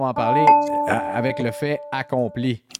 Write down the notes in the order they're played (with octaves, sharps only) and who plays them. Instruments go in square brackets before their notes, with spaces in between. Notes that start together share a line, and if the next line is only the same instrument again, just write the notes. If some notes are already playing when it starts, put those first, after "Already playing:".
[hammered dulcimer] D4
[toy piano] A5